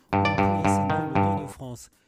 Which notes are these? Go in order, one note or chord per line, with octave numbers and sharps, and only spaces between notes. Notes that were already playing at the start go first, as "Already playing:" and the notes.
G2
D5
G2
G2
D#3
G2